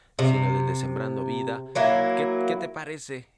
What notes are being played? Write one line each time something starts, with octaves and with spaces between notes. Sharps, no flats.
C3
F#3 A#3 E4